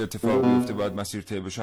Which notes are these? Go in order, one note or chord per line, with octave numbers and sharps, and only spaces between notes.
A#2
C3
B2